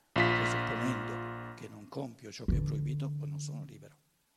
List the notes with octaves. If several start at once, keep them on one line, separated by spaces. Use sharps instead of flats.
A#1 F4 B6
D3 E3